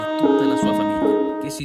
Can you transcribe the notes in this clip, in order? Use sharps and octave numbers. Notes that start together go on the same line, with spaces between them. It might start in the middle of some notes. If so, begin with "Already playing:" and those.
Already playing: D#4
C#4 G#4
G#3
C#4 G#4